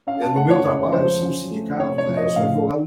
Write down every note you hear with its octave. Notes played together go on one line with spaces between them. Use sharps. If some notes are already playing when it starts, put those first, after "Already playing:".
C#4 F5
A5
A3 F#5
C#5
C#3 C#5
F3 C5
C#4
A3
C3 C#5
C#5
F3
D#5
A2 F5